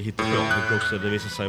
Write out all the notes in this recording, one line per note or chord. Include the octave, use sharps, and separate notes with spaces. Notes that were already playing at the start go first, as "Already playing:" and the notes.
A2
F#6